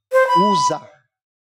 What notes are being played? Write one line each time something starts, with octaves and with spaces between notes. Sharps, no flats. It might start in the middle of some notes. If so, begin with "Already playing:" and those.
C5
B5